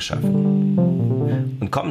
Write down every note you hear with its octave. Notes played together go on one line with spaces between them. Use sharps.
A#2 D3
D3 G3
D3 G3
D3 G3
C3 F3
C3
A#2
C3
A#2 D3
C3